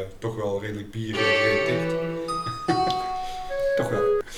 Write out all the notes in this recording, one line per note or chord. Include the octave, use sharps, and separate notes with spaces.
G4 A4 C#5
E3
D#6
F#4
C#5
B4
G#4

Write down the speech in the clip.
toch wel redelijk bier gerelateerd. Toch wel.